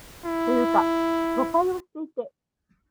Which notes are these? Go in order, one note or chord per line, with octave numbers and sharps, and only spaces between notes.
E4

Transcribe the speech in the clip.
というか、誤解をしていて、